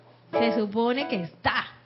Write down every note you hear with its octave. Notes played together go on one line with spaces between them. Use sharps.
E4 A4 D5 G#5
E4 B4 F#5